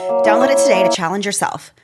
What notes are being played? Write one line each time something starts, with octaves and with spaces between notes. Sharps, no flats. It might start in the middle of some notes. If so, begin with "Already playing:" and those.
Already playing: F#3 E5
A#3
E4
A#3 C#5 E5
E4
A#3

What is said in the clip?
Download it today to challenge yourself.